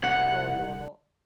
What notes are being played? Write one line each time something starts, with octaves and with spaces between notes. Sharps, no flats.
C2 F#5